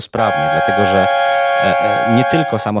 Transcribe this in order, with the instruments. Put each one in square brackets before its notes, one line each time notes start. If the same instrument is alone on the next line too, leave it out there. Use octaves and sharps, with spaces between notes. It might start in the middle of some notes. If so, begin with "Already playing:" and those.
[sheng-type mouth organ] C#5 F5 G5 G#5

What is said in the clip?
sprawnie, dlatego że nie tylko samo